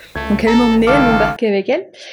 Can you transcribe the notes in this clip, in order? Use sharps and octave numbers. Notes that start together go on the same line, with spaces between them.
C#2 A3 G#6
A1 A4 A#5
C#2 D#3 A4 F5 D6